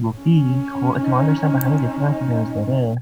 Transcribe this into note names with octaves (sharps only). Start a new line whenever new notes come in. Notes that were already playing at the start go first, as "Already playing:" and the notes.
C#4
D#4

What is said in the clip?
گفتی خب اتفاقا داشتم به همین رفیقم که بنز داره